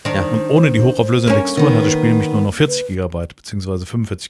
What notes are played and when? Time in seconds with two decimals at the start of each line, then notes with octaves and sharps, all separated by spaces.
0.05 D#3 D4 C5
1.28 A#3 C#4
1.57 D#3 B3 D#4
2.67 B4